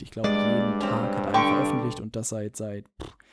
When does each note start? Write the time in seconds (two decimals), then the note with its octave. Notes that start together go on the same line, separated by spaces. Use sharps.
0.24 G2 G#3 D5
0.80 C4 C#4
1.34 D3 G5 C#6 D6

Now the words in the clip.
Ich glaube, jeden Tag hat er einen veröffentlicht und das seit seit pff,